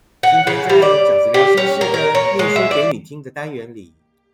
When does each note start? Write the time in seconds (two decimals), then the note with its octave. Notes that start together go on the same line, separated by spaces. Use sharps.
0.23 F#5
0.47 C#3
0.69 G3
0.82 D5
1.34 G4
1.57 C#4
1.81 A#4
1.94 A#4
2.15 C#5
2.39 G#3
2.56 E5
2.71 D5